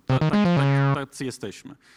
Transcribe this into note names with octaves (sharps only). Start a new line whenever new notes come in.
C3
D#3
G#3
F3
C#3